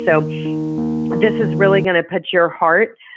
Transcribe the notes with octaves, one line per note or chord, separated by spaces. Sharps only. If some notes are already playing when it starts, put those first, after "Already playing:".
Already playing: A#3 D#4 A#4
D#3
D#4
A#3
A#4
D#3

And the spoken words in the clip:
So this is really going to put your heart,